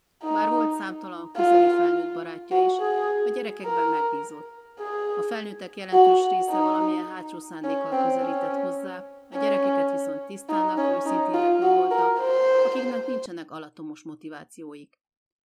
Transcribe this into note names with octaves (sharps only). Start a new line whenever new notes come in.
D#4
F4
F#4
G#4
A#4
G#4
F#4
D#4
C#4
C4
C#4
C#4
D#4
C#4
D#4
F4
F#4
A#4
C5